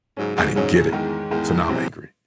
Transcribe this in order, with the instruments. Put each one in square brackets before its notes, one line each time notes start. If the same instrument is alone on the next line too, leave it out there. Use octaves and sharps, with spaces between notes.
[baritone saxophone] G#2 [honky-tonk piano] C#3 F#3 C#4
[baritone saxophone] G#2
[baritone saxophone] G#2 [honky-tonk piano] C#3 F#3 C#4
[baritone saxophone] E2
[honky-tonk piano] G#2 D#3 G#3
[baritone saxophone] E2 [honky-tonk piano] G#2 D#3 G#3
[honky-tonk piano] C3 F#3 C4